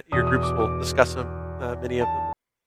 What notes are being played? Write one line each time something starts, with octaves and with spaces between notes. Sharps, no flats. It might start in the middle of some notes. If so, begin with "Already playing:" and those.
E2 B2 D#6
D#6
D6
D6
A5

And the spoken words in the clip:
Your groups will discuss them, uh, many of them.